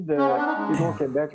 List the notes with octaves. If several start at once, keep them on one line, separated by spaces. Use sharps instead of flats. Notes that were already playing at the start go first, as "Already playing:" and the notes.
C#4
B3
D4
D#4
G#3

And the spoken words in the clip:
de Hydro-Québec,